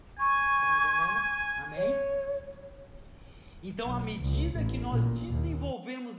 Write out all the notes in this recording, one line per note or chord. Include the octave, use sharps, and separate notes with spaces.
G#5 C#6
C#5
B1
C#2
A1
A#2
D#2